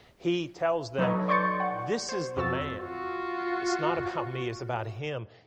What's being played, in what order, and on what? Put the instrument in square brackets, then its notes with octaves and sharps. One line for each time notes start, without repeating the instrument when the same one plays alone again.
[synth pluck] F#3 D#4 A4 B4 C#5 D#5
D5 C6 C#6 G6 A6 C#7
F#5
C5
F2 F#4 E6 A6
[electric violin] F4 F#4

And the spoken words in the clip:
He tells them, this is the man. It's not about me, it's about him.